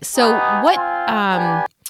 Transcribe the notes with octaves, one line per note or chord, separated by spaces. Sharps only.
B3 D#4 G4 G#5
C4 F4
B3 D4 G4 G#5